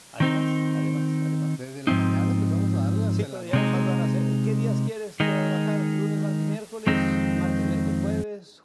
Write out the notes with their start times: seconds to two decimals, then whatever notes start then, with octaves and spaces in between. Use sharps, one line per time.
0.20 D#3 C4 D#4
1.87 G#2 F3 C4 D#4
3.53 C3 G#3 D#4
5.20 D#3 G#3 D#4
6.87 F2 D#3 G#3 C4 D#4